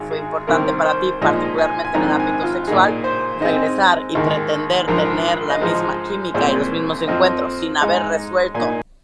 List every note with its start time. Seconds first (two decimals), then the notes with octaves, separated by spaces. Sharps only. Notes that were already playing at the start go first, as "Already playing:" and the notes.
Already playing: G#1 G#2 G#3
0.11 G#4
0.47 C2 C3 D#3 C4 A#4
0.85 C5
1.22 A#2 F3 G#3 D#4 D#5
1.58 G#5
1.85 G#5
1.94 A#1 G#2 D#3 C4 A#5
2.20 G#5
2.43 F4
2.67 A#2 A#3 D#4 G#4
3.04 C5
3.41 G#2 G#3 C4 D#5
4.15 D#2 D#3 G#3 D#4
4.88 A#1 G#2 F3 A#4
5.50 D#5
5.61 G#2 F3 G#3 D#4 C5
6.34 C2 A#2 G#3 C4 C5
7.08 F2 F3 C4 D#5
7.81 G#2 G#3 D#4 D#5
8.55 A#2 A#3 D#4 G#5